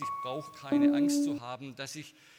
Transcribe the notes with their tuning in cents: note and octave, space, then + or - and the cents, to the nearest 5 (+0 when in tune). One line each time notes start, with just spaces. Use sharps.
C#6 +5
D4 -35